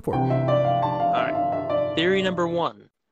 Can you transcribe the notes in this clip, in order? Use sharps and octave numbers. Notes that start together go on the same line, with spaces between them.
C2 C3 E3 G5
E5
D5
F5
A5
F5
E5
F5
E5
D5